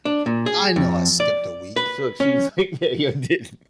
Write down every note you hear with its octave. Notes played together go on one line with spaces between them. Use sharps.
D4
A#2
G#4
F2
D5
B4
C#4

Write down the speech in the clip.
I know I skipped a week, So look, she's like, yeah, you did.